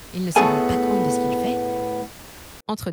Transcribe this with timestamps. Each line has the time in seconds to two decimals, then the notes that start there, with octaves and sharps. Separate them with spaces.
0.36 A2 A3 B3 G#4 A4 G#5